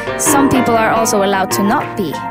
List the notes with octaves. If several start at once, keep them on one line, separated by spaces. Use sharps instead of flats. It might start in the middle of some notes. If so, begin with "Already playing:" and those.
C3 G4
G2 A#2 D#3 G3
G#2 F5 F#5
B3
A#2